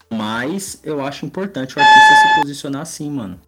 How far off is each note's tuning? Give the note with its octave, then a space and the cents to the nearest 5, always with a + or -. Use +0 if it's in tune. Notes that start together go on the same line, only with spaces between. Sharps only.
A5 -30